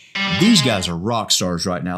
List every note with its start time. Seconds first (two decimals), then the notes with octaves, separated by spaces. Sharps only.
0.16 G3
0.27 G3
0.39 G#3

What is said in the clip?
These guys are rock stars right now.